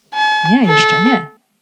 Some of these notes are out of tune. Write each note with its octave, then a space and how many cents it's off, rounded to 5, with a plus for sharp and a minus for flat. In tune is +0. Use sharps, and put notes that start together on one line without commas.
G#5 +45
A4 -25